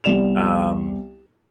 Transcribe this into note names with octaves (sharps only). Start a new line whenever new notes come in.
C2 B3 D5 E7 F7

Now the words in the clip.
um,